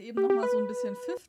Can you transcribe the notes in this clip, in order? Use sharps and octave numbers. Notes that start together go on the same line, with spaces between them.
G4
G4
B4